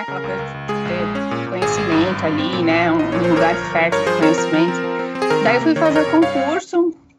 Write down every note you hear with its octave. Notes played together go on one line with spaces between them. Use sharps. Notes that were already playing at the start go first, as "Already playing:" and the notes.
Already playing: A#4
C#3
C#2
C#2
C#2
G#3 G#4
A#1
G#3
C#4
A#2
A#2
G#1 G#4
G#1
G2
G#1
G2
C4
A#2
A#1
F3
A#1 D#5
A#2 C#5
C5
A#1
A#4 C#5
F3
G1
F3
G2 A#4 C#5
F3 G#4 C5
C4 A#4 C#5
F3 A#4
F3
C4
F3
C4
C4
G#4
D#3 A#4
C3
A#3
D#3 C#5
D#5
F2 A#4 C#5
C3
G2 C#5 F5
C4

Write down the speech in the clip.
Aquela coisa de ter conhecimento ali, né? Um lugar fértil de conhecimento. Daí eu fui fazer o concurso,